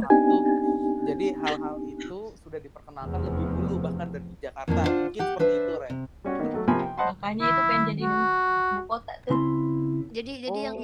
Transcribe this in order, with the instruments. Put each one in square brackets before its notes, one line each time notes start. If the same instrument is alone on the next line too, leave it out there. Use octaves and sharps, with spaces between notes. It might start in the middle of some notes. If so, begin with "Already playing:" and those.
[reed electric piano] B3 C4 D4 D#4 G4 G#5
[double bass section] F1 E2 F3
[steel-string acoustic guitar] F2 A2 A#3 D4
D4 E4 F4 B4 C5 F#5
G4 F#5
D4 B4 C5 E5
C3
[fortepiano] G3 C#4 F#4
D#3 A#3 B3 D#4
F#3 A3
C3 F3 A#3 G#5 B5
G5
C5 D#5 F#5 A5 B5 C6
[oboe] E4
F#4
[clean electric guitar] C#3 C4 E4 C6